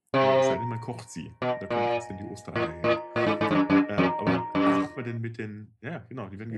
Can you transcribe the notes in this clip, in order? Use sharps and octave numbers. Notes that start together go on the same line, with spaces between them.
C3
B2
A#2
A2
A2
A2
G#2
G#2
G2
F#2
F#2
F2
F2
F#2